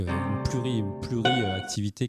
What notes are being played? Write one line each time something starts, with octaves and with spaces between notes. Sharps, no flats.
D2 C3 G3
F#5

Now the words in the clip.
une pluri une pluri activité